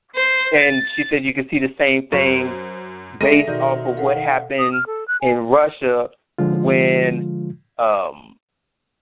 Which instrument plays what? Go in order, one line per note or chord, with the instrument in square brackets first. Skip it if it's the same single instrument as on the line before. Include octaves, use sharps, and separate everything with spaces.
[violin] C5
A6
[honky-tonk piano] F#2 [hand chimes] C5 [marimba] C#6
[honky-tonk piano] G#3 A#6 D#7 [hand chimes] G#4 E5 [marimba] A4 A#5
[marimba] B2 D5 G6 [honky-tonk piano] D#3 [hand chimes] F#4 A#4 E5
[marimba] A4 [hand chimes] F5 F#5
[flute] D#6
F6
A4
F#6
G#5
[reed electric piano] D3 F3 G#3 F4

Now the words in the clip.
and she said you can see the same thing based off of what happened in Russia when um